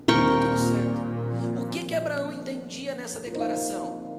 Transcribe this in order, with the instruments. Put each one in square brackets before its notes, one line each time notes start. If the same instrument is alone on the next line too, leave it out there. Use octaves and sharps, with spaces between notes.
[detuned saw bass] A#2 [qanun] A#4 G5 C#6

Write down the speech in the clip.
Tá tudo certo. O que que Abraão entendia nessa declaração?